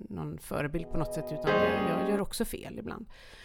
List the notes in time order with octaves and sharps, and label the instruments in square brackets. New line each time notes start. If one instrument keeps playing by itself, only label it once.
[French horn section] B2 G#4 D#5
[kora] G3 C#4 C5 [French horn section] A#3 G4 [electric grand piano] G#4 D#5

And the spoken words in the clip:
någon förebild på något sätt utan jag, jag gör också fel ibland.